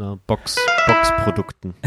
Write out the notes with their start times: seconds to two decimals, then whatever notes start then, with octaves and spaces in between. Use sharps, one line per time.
0.57 B4
0.68 F5
0.78 E5
0.89 E4